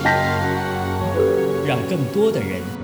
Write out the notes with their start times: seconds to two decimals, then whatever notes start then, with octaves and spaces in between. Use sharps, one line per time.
0.04 D#5 G5 A5 G6 A#6 B6
1.14 G4 A4 B4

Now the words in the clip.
让更多的人